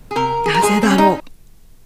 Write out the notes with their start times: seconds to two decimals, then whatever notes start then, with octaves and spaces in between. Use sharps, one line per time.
0.11 G#4
0.16 C3 A#4
0.46 G#4
0.54 A#4
0.61 F3 G#3 G#4
0.83 C4
0.91 C#4
0.98 D#4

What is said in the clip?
なぜだろう？